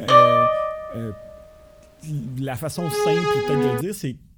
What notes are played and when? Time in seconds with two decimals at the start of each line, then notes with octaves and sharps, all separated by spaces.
0.08 D5 D#5
2.75 G#4
3.41 B3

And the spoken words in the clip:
Euh, euh, la façon simple, peut-être, de le dire, c'est